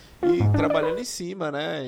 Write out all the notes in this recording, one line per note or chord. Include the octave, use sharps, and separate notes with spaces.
F4
G#2
D4
D5
B4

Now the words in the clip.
ir trabalhando em cima, né?